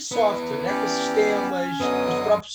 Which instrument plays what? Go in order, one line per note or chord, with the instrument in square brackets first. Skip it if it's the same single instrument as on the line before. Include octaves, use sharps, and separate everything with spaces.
[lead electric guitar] B3 E4
[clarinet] C#4 [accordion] G4 D5
[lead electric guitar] F#2 D#5 [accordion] D3 F#3 D#6 [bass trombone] B3